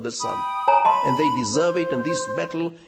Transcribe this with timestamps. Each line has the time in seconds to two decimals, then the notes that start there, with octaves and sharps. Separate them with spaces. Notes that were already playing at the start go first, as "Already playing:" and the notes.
0.21 G5 B5 D#6
0.68 C#5 G#5 A#5
0.85 D#5 A5 B5 C6
1.53 C5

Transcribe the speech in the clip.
the sun. And they deserve it, and this battle